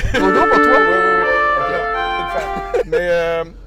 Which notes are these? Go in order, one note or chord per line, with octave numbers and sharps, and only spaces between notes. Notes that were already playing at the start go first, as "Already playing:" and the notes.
D4 A4
D4
F4 A4
C5 D5
A4 F5
F4 G5
G4 F5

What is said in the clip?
Trop gros pour toi? Oui, oui, oui. OK. Non, c'est une faire. Mais euh,